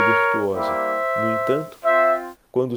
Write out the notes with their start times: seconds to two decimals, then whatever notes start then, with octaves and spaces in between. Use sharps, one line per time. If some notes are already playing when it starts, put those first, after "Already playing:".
Already playing: A#4 C#5
0.52 G3 A#3 E4 G4 C5 E5
1.84 C4 F4 C5 E5